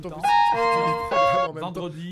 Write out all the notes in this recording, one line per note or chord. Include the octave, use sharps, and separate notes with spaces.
G#5 A#5
A#3 C6
C#5 F5